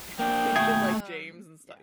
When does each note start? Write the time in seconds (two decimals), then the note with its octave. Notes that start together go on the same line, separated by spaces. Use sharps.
0.19 A#3 D4 G5
0.56 D#2 B2 A3 G#4 E5